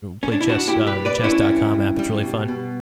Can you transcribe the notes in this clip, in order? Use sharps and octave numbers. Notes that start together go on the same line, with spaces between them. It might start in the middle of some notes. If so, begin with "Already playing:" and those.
C#4
D4
E4
G2 D4 F#4
E4 G4
G2
G4 B4
G3
B4 D5
D3 C#4 E4
G2
G2
G3
B2
B2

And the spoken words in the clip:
Play chess uh, on the chess.com app. It's really fun.